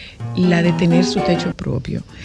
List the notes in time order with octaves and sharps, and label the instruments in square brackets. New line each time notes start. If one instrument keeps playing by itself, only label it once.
[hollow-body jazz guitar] A#2
G3 A3
B1 E3 A#5
B3 G4 G#4
F4 F#4 A4 D5 F#5
D#3 F3 C4 D#4 C#5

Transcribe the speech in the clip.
la de tener su techo propio.